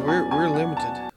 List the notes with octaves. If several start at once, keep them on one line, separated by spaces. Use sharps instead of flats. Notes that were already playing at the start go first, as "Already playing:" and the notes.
Already playing: E2 B2 F#3 C#4 D5
G#5
G#5
F#5
A5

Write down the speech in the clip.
We're we're limited.